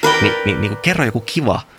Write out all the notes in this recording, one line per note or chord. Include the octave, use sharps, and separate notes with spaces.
A#4 B4 D5 G5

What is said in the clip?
Ni, niin, niin kuin kerro joku kiva